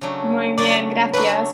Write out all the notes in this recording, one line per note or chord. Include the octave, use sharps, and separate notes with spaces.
C#3 F#3 A3 D4
C#3 F#3 A3 D4 D5
C#3 F#3 A3 D4 B4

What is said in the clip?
Muy bien, gracias.